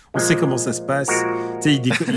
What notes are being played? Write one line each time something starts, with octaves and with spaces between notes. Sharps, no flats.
A#2 F3 G#3
A#2 F3 G#3 F#4 A#4